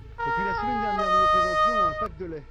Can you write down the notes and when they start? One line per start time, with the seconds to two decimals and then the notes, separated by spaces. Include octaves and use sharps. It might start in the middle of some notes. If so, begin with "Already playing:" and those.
0.19 A#4
0.58 G#4
0.98 D#5